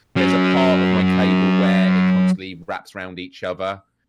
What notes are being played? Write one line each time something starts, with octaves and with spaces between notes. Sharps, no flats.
F#3 C#4